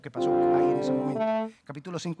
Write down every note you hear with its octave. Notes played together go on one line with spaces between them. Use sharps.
D3 G3 C4 F4
C4
A3